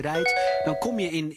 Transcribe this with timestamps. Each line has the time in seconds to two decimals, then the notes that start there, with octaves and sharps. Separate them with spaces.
0.15 B4
0.26 F#5
0.36 C#5
0.47 E5